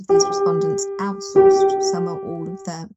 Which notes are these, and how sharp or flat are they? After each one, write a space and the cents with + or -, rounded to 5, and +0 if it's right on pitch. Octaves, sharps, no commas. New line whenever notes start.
G4 +15
G4 -15